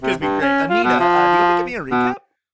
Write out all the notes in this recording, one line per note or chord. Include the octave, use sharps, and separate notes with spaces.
C3
G2
C#4
F4
B2
F3
B2